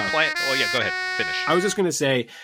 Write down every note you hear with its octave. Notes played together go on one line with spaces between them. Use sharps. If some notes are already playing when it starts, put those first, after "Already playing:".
Already playing: D#4
F4
F#4